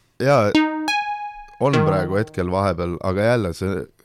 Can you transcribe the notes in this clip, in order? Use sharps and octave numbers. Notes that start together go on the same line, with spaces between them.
D#4
G#5
D#3